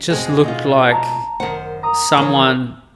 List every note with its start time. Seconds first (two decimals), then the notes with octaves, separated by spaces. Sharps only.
0.10 F2 B2 G#3 C4
0.44 B2 D#4 F4
0.91 A5 A#5
1.40 F#2 D#3 C5 F#5
1.83 A#5 D#6
2.17 D#3 E3 C#5